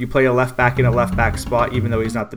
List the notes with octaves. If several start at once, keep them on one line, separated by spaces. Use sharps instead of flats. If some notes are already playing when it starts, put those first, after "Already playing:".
C3
B1
F#2
F1
C4
C#4
C4
G#2
G2
A#3